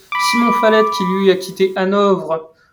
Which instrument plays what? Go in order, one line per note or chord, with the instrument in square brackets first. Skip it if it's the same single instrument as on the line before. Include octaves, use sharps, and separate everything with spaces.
[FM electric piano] B5 D6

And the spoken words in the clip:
Simon Fallette qui lui a quitté Hanovre,